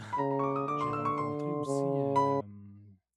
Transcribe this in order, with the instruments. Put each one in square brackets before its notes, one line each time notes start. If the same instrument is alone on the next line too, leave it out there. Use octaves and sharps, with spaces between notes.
[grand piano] B5
[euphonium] C#3 [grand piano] A#5
[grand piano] A#5
C#6
D6
D#6
[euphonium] D3 [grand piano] D6
[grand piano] C6
E6
C#6
C6
[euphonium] C#3
[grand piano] B5